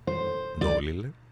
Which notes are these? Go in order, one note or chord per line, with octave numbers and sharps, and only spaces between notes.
C5
D5